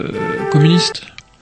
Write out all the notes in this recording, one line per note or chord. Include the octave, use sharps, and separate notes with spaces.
A4
G4
A4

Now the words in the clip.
communistes